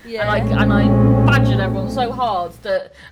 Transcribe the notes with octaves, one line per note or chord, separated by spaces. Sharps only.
B1 A#2 G#3 A3 C4 C#4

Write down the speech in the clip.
Yeah. And I and I badgered everyone so hard that